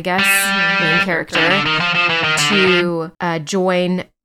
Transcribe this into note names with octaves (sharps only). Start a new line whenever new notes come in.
G3
D3
D3
D#3
F3
F3
E3
D#3
D3
D#3
F3